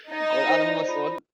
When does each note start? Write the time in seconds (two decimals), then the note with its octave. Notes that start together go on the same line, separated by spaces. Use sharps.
0.11 D#4 D#5
0.30 A#5
0.50 C5
0.70 D5
0.89 F4